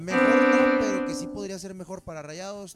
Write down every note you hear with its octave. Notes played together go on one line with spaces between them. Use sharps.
B3 C4 D4